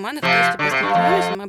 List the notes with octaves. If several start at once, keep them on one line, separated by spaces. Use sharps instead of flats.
C3 F3
D3
C3
G2
F2